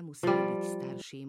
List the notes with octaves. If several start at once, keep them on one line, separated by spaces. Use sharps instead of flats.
F3 G3